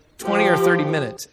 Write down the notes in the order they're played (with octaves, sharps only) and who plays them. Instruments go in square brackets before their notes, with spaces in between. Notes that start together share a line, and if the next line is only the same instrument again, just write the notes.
[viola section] F3 G4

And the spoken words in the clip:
20 or 30 minutes.